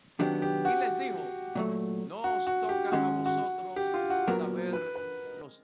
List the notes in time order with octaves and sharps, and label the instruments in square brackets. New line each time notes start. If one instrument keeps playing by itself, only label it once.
[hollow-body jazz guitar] C3 D#3 F#3 B3 D4 [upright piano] G4
[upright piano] G4
F#4
[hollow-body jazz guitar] A#2 F#3 A3
[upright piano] F#4
F#4
G4
[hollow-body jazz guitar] G#2 D#3 G#3 C#4 [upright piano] F#4
[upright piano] F#4
G4
F4
F#4
[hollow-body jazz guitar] A#2 F#3 B3 [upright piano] A#4
[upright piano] B4
B4